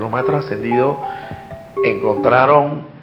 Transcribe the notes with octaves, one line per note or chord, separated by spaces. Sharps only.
G4
G#5
G5
E5
E5
G4
G4
D4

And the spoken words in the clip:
Los maestros ascendidos encontraron